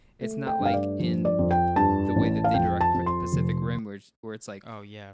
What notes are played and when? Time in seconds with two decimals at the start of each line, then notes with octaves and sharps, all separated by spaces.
0.21 A3
0.47 G5
0.60 G2
0.65 F5
0.74 D5
0.99 F3
1.25 D5
1.39 F2
1.51 G5
1.76 G2 A5
2.16 A1
2.44 F5
2.54 F2 G5
2.81 A5
2.94 F2
3.06 C6
3.33 F1